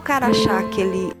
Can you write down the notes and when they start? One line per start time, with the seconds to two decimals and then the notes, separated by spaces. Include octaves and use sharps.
0.23 A3 C5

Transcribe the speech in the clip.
cara achar que ele